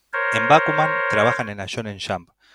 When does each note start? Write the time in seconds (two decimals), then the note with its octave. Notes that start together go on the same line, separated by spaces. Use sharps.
0.13 A#4 C5 C#5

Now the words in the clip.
En Bakuman trabajan en la Shonen Jump,